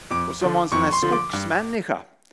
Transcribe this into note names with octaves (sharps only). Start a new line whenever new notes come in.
F2 D6
D3 F3
F2 C#6
C6
D3 F3
D6
G2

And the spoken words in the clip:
och som var en sån här skogsmänniska.